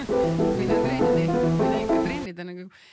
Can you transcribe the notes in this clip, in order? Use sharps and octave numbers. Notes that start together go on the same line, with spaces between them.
A3 C4 G4 B4
E3
G3 B3 E4 A4
B2
B3 E4 A4
C3
F3 B3 F4 A4
E3
F4
B3
E3
A3 C4 G4
A3
C4 E4 A4
F3